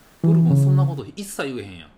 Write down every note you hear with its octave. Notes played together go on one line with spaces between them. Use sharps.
E3
C#3